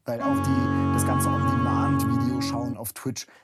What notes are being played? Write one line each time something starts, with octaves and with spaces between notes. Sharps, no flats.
F#1 C#4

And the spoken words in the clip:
Weil auch die, das ganze On-Demand-Video schauen auf Twitch